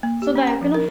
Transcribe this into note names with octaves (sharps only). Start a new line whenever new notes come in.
A#3
G4
C#4
A#5
F3
A#4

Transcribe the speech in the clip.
så det er jo ikke noe